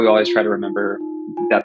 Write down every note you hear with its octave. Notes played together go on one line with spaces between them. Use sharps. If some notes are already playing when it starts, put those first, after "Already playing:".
Already playing: F4
F4
D#4
D#4
F4 G#5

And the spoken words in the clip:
we always try to remember that